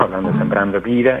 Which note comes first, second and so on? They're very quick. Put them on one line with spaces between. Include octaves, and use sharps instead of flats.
G#3 F#3 D3 A3 F3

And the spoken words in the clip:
Hablando de Sembrando Vida.